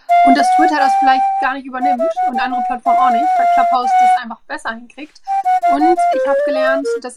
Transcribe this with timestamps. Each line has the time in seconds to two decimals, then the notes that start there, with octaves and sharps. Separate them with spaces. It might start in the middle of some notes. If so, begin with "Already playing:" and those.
0.09 F5
0.39 F5
0.44 F#5
0.78 G5
1.82 F#5
1.99 E5
2.16 F#5
2.34 G5
2.51 F#5
2.86 F5
2.99 F#5
3.12 F5
3.23 F#5
3.36 F5
3.83 G5
3.90 F#5
5.28 G5
5.45 F#5
5.63 F5
5.80 F#5
5.97 F5
6.13 C5
6.27 C#5
6.40 D5
6.54 D#5
6.67 E5
6.84 A#4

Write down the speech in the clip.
Und dass Twitter das vielleicht gar nicht übernimmt und andere Plattformen auch nicht, weil Clubhouse das einfach besser hinkriegt. Und ich habe gelernt, dass